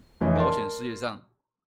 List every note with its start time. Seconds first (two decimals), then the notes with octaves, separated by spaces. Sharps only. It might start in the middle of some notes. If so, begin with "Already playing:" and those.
0.21 F1 E3 C#4 D#5
0.35 A#4 D5 A5 C6